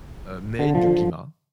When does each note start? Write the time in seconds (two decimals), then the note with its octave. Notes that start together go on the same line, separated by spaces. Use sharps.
0.59 D3
0.75 F3